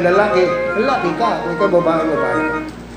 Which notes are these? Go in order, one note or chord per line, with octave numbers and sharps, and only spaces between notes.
F#4 D#6
C5 D#6
G#4 D#6
F4 F6
C#4 D#6
D#4 C#6
C#5 C6
A#4 A#5
D#4 C6
D#4 C6
C#5 D#6
A#4 C#6
D#4 D#6
D#4 D#6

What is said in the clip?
lalaki, lalaki ka. Kung ikaw babae, babae ka.